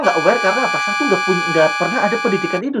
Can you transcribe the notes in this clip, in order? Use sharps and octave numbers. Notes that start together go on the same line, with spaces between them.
G#5 D6 F#6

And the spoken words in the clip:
nggak aware karena apa? Satu nggak punya nggak pernah ada pendidikan itu